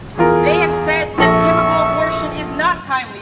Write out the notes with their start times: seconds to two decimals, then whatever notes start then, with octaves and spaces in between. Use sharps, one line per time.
0.18 E2 F4 G#4 A#4
1.18 A#1 A4 E5 C#6 A#6